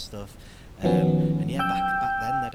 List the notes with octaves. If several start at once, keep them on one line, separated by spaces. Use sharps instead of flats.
D#3 F3 F#3 B3 C#4
G5 E6 G6